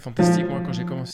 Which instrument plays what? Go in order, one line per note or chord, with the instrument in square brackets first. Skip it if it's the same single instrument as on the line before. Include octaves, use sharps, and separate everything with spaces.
[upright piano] F3